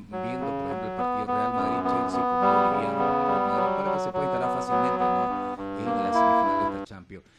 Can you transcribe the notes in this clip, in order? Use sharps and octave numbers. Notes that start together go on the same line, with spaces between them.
F#3
C#3
F#3
B3
B3
F#2
B3
B3
G3
C#3
B3
G3
F#3
F#3
F#3
B3
F#3
B3
G2
G2
A#3
E4
G2